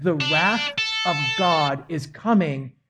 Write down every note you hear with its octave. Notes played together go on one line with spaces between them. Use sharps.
D4
A4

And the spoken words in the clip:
The wrath of God is coming